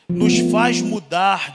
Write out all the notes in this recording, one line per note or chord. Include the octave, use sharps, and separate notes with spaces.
F3
B3
A3